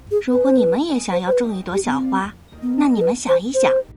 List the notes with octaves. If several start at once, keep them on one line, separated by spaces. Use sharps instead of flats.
G#4
B4
C5
B4
C5
C5
B4
G4
B3
C4
B3
C4
G#4
B4
C5
C5